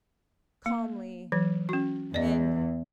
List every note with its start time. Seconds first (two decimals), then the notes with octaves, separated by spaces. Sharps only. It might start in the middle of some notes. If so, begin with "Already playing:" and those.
0.66 A#3
1.32 E3 F#3
1.69 C#4 F#4
2.14 E2 D5 D#5